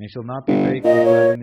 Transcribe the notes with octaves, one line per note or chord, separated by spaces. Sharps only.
G1
A#2 D#5
C#5